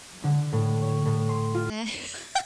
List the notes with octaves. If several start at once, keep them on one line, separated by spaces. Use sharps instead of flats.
D3
A2
C#5
A2
C6
F4